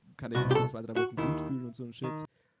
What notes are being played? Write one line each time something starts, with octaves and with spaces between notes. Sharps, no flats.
C2 B2 F#4
G4
A4
F#4
D#2 D#3 E4
D#3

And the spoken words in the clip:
kann ich mich für zwei, drei Wochen gut fühlen und so ein Shit.